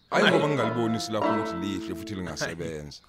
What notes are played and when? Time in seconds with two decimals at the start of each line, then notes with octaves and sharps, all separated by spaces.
0.13 F#3 A#3 F#4 C5
0.26 G#3 A3 C#4
0.60 E3 F4
1.22 A3 E4 A#5